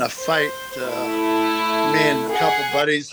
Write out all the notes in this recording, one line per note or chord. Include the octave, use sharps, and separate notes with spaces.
C5
A3 E4
G#4 F#5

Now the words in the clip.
a fight, uh, me and a couple buddies